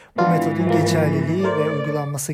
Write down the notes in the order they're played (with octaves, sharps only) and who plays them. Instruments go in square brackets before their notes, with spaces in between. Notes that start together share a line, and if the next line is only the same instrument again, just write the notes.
[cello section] G#2 E3 [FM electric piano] B3 D4 F4
[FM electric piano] F3 A#3
[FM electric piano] A3 A#4 C5 [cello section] D5